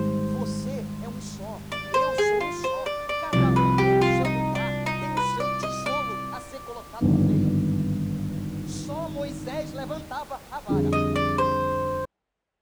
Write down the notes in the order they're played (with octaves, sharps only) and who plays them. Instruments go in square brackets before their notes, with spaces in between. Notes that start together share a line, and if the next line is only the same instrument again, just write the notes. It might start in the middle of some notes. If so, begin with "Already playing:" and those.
Already playing: [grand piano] G#1 G#2 G3 [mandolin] C5
[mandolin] D5
C5
G#4
F4
C5
D5
D5
[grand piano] C2 C3 F3 [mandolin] D5
[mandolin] B4
G4
F4
D#4
D4
D#4
B4
D5
D#5
D5
[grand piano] G#1 G2 D3 F3 B3
F2 D3 G3 D4 G#4
[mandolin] D#5
D5
C5